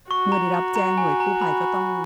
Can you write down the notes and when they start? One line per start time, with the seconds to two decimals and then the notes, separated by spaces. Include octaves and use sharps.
0.10 F#4 C#6
0.32 A#5
0.76 A#5
0.98 G#5
1.20 A#5
1.42 B5